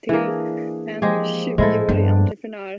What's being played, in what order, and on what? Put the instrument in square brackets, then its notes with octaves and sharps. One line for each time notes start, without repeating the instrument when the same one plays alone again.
[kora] E3 A#3 [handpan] D4 G#4
[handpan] F3 A#3 [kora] G#3 G4 G#4
[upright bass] A2 [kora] G#3 E4 A4 [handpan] C5
[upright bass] G2 [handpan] B3 D4